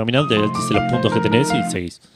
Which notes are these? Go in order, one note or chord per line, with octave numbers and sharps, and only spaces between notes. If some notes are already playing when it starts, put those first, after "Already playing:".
C3 F3 A3 D#4 D#6
C6
D6
F5
C5
A#4
A#4
F5